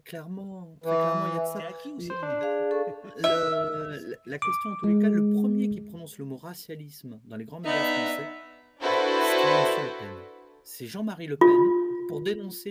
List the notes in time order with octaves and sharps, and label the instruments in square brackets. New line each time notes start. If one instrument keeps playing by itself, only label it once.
[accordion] E3
[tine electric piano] C5
D4
[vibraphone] G#4 F5
A4 C#6
[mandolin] E5
[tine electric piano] D6
G#3
[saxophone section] B3 D4 D#4 [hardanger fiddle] E5
[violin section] D4 E4 F#4 A4 B4 C5
[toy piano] F4